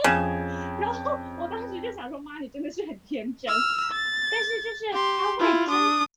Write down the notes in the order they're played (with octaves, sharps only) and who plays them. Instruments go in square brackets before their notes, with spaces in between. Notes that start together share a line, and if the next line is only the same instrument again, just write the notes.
[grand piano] F2 G#6 E7 [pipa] C#3
[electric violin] E6 F6
A6
G4 C6
E4 F4
D4 D#6